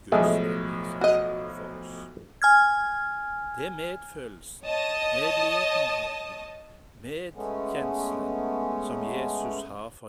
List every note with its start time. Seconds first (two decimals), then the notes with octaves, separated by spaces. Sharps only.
0.12 B1 A2 F3 G#3 A3
1.01 F#4 D#5
2.42 G#5 F6 G#6
4.64 C#5 D#5 A5 D#6
7.33 G#3 A3 B3 C#4